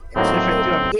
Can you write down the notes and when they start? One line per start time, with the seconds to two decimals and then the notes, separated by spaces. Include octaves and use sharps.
0.16 A2 F#3 A#3 C4 D#4